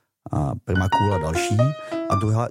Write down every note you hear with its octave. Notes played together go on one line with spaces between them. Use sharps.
F#6
A#5
A#4
F4
D#5
E4
D6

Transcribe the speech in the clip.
a Prima Cool a další. A druhá,